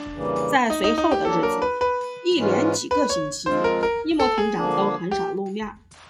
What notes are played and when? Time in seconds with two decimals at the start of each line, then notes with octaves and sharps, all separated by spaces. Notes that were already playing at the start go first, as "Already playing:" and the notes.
Already playing: D4
0.14 C#3 E3 G3 A#3
0.70 D#4
0.84 D#4
0.98 D#4
1.11 G4
1.25 F#3 A#3 D4 A4
1.43 A#4
1.62 B4
1.81 B4
2.36 G#2 E3 G#3 C#4 F4
2.91 B4
3.10 C#5
3.46 F3 G#3 C4 F4 C5
3.64 A#4
3.83 A#4
4.20 A4
4.38 G#4
4.56 D3 F3 A#3 D4
5.11 G4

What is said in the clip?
在随后的日子里。一连几个星期，伊莫艇长都很少露面，